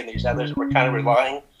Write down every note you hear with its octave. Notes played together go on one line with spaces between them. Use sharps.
A#1
D3
C#4
C#3